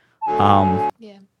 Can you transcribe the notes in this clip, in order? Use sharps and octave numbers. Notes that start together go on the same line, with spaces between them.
A5
D3 F#3 A3 G#5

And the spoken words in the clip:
um yeah